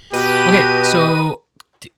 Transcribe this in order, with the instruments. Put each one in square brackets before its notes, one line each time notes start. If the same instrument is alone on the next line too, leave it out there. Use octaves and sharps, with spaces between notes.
[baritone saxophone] B2 [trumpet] G4 [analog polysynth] B4 D#5 D#7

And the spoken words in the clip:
Okay, so